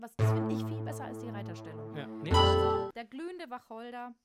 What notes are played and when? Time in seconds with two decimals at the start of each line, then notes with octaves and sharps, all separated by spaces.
0.19 A2
2.31 F2 A#2 G3 A4 B5